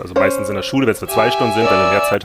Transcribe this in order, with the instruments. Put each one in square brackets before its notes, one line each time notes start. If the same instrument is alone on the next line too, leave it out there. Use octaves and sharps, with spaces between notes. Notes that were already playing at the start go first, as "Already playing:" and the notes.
[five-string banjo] C#4 C5
[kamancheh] G4 [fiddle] E5 G#5
[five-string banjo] C#4 A#4 [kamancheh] D5 E6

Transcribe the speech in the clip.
Also meistens in der Schule, wenn es nur zwei Stunden sind, wenn wir mehr Zeit